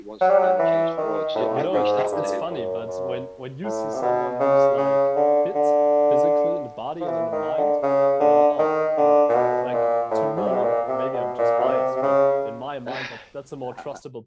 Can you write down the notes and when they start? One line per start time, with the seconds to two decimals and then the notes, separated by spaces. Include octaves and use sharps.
0.21 F#3
0.29 G3
0.38 F#3
0.59 E3
0.98 D#3
1.35 A2
1.74 G#2
2.12 G2
2.50 F#2
2.88 F#2
3.64 A2
3.94 C3
4.02 B2
4.40 C#3
4.78 C#3
5.16 D3
5.55 D3
7.01 F3
7.07 E3
7.32 D#3
7.58 D3
7.83 C#3
8.20 D3
8.59 D#3
8.97 D3
9.29 A#2
9.35 B2
9.73 A#2
10.11 A2
10.36 G#2
10.47 C3
10.54 B2
10.63 A#2
10.88 C3
11.14 B2
11.38 A#2
11.59 B2
11.63 C3
11.96 C3
12.03 C#3